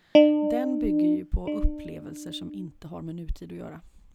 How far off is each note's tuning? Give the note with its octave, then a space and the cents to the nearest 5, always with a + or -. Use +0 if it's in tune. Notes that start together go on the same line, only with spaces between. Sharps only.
D4 +40
D4 +35